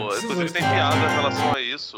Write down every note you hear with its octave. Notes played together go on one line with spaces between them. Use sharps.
A#5
G#2 G3 G#3 C4 G4
G2 A#2 G3 G#3 A#3 C4
F4 C5 F5 G5
A#2 G#3 B3 C4 G#4 A4